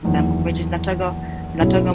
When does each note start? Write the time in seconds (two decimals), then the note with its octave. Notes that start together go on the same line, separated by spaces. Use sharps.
0.03 F#1 E2 D#3
1.60 B1 B2 G#3 C#4 E4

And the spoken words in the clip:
wstępu powiedzieć, dlaczego, dlaczego